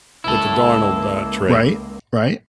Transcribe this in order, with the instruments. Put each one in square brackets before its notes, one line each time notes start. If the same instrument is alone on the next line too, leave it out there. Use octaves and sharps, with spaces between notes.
[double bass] C#2 A#3 [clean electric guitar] E4 A4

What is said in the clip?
with the Darnold uh, trade. Right, right.